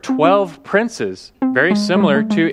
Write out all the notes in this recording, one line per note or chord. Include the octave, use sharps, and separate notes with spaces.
C4
C#4
C4
G#3
G#3
G3
A3
G#3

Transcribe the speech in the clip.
12 princes, very similar to